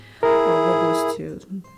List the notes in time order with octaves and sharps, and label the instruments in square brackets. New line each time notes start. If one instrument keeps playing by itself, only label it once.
[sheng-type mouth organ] E4 G#4 [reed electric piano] A#4